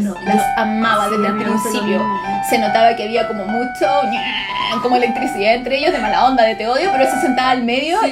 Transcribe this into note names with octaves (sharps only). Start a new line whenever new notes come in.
A5
G5
F#5
E6
D#6
C6
D#6
E6
A5
B5
A5
B5
A5
G5
A5
G5
F#5
E5
F#5
G5
A5
B5
C6
D#6
A5
G5
F#5
E5
F#5
G5
G5
F#5
E5
F#5
F#5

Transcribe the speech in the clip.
No, las yo- amaba sí, desde el me principio. Se notaba que había como mucho, como electricidad entre ellos, de mala onda, de te odio, pero él se sentaba al medio Sí.